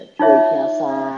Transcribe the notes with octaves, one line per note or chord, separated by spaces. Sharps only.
D#4 F4 C#5 E5